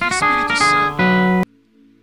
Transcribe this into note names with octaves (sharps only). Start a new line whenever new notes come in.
F4
F#4
D4 G#4
A#4
D3 G#4
F#3 B4